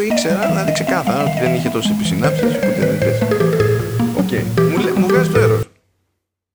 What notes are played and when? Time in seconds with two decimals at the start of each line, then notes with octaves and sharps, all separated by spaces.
0.10 A#3 D#5
0.17 D5
0.30 G3
0.42 E5
0.49 E3
0.68 D#3 D#5
0.87 C4 E5
1.07 G3 F5
1.20 E5
1.27 D#3 F5
1.37 D#5
1.46 E3 E5
1.66 B3
1.85 G#3
2.05 E3
2.24 D#3 C5
2.39 B4
2.43 A#3 A#4
2.54 C#5
2.63 G3 C5
2.82 D#3 B4
3.02 A2 C5
3.21 A3 B4
3.31 G#4
3.40 E3 G4
3.53 A4
3.60 A2 G#4
3.79 A#2
4.00 A#3
4.19 F#3
4.38 A#2
4.57 E3 G4
4.77 B3
4.84 F#4
4.97 G3
5.09 G4
5.16 E3
5.35 A2 A4